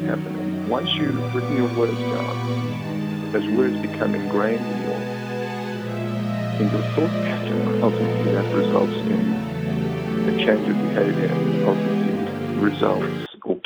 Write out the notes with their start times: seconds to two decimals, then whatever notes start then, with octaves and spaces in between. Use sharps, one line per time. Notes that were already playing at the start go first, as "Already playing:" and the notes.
Already playing: F#2 D#3 F#3
0.56 D6
0.96 A#2 G3 B3
1.35 C#6
1.75 B5
2.53 G2 D#3 G#3 A5
2.93 A5
3.72 A5
4.11 B2 G#3 B3
4.51 G#5
5.29 F#5
5.69 A#2 F3 G#3 E5
6.09 D#5
6.48 D5
7.26 A#2 F3 G#3 B3 A4
7.66 A#4
8.06 B4
8.45 A#4
8.84 E2 C#3 F#3 A3 A4
9.63 G4
10.03 A4
10.42 C#3 E3 G#3 B3 G#4
10.81 G4
11.99 G2 D3 F3 A#3 G4
12.39 G#4
12.79 G#4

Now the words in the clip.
happen. And once you've written your words down, those words become ingrained in your in your thought pattern, and ultimately that results in a change of behavior and ultimately results or